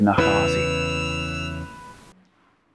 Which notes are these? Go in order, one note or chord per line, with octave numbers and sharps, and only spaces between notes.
E2 C#3 E4 B4 E6 F7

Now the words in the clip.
nachází.